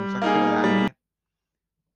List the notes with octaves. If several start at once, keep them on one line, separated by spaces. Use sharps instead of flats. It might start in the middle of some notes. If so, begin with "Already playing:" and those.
Already playing: G3
A#3 D#4 G#4
G3